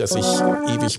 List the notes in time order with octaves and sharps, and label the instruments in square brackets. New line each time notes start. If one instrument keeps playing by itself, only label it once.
[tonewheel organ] F#3 B3
D4